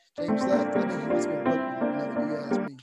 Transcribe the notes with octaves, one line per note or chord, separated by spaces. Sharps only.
D4
A3 C4
C4
A#3 D4
G3 A#3
D4 F4
C4 E4
A#3 D4
A#3 D4
G3 A#3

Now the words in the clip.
James left. I think he wants to be in Brooklyn. You know, if you ask me.